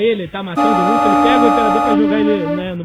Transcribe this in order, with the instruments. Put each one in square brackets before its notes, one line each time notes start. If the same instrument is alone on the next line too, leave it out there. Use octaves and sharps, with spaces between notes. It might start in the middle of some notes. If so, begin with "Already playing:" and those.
[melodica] A#3 C#4 D#6 [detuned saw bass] D4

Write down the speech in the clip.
ele, ele tá matando o Luke, ele pega o Imperador pra jogar ele né, no